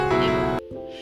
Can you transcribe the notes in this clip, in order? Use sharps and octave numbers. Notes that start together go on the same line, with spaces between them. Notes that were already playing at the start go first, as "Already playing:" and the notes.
Already playing: C#2 F#4 G#4
B2 F#3 E4
E4